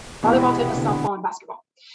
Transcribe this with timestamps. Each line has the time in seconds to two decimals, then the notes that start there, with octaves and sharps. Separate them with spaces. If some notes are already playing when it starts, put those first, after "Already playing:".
0.23 B2 E3 G#3 B3 E4 G4
0.49 C3
0.76 D3